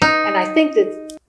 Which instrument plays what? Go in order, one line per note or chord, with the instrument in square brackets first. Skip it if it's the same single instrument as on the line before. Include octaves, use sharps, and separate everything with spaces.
[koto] D#4